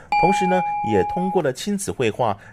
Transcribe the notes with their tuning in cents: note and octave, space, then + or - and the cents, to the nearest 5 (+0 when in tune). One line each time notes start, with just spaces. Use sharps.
G#5 -5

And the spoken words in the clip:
同时呢，也通过了亲子绘画，